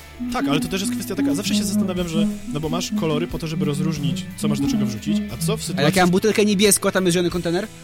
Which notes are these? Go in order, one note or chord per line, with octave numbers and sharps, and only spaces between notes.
B3
C#4
B3
B3
C#4
F#3
G#3
G#3
F#3
G#3
B3
B3
G#3
B3
F#3
F#3
E3
F#3
G#3
C#4
B3
G#3
G#3
E3
E3
F#3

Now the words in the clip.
Tak, ale to też jest kwestia taka, zawsze się zastanawiam, że, no bo masz kolory po to, żeby rozróżnić, co masz do czego wrzucić, a co w A sytuacji, jak ja mam butelkę niebieską, a tam jest zielony kontener?